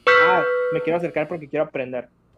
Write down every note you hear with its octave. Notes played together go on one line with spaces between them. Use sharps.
B4 C#6 E6 F6 G6 B6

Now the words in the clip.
ah, me quiero acercar porque quiero aprender.